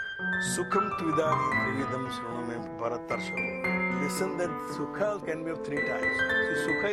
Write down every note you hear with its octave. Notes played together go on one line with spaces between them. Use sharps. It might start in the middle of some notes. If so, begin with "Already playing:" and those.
Already playing: G6
F#3
A6
B2
G3 E6
D6
G3
D6
C3
C6
A2 B6
B3
B3
E3
E3
E3
F#3 C7
C4 D7
F#3 C7
B3
D3
B3
D3
D3
C4
A3
C4 B6
C4 B6
G6
A3 A6
D3
B6